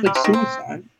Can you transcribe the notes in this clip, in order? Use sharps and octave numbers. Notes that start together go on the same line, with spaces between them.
G3
C3
D#3
C4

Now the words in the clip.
Like suicide.